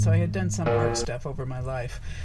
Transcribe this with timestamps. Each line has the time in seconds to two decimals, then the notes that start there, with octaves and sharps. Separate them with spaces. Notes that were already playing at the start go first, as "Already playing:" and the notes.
Already playing: G#2
0.66 A#2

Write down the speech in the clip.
so I had done some art stuff over my life,